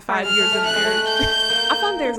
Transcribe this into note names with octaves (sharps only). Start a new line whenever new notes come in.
G#3 F6
A3
A3
A3 F#6
G#3
A3
G6
A#3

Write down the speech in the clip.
five find- years into marriage. I find there's